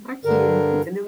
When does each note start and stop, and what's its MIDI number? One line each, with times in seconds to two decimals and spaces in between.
0.25 0.82 43
0.25 0.82 50
0.25 0.82 70